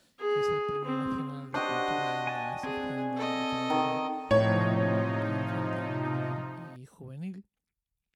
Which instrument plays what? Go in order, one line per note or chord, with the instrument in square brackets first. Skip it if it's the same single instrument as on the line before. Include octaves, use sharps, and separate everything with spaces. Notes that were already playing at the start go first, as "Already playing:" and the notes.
[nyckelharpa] G#4
C4
[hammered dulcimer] D4 F#4 G4 [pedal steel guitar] C5 [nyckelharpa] D#5
[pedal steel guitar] G#5 A5
[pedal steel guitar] C4 G#5 [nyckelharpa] G#4
[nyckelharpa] A4 D#5
[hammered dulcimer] D#3
[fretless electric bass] A2 [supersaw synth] C3 F3 D#4 [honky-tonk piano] C#5